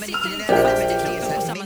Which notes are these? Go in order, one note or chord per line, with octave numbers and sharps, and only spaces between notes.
F6 F7
A#1 G4 G5